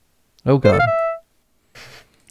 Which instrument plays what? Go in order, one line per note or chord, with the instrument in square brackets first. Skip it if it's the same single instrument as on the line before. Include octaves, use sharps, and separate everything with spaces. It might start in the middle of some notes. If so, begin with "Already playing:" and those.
[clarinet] C5
A4
F5
E5